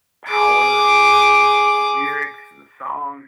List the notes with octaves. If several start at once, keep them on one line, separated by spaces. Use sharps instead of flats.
G#4 D6